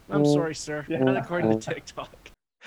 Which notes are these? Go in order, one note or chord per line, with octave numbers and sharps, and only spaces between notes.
D3
C3
A2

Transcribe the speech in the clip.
I'm sorry, sir. Yeah. Not according to TikTok.